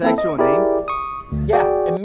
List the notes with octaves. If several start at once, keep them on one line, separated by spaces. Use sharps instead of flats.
A#3 C4 E4 A4
D#5
E4 G4 G#4 A#4 D5
C#6 D#6
D2
F#4 G#4 D5 G5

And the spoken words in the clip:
actual name. Yeah, and